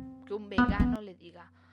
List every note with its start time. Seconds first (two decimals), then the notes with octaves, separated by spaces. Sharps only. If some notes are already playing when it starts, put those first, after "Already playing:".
Already playing: C4
0.58 B3
0.68 B3
0.80 B3